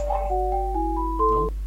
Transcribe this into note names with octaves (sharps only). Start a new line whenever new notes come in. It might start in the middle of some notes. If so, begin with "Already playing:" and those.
Already playing: D5
G5
F#4 F#5
G5
E4 G#5
B5
A4 C6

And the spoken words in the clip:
one No.